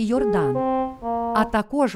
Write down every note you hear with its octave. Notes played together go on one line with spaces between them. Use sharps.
G#4
C4
A#3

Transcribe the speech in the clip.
Йордан. А також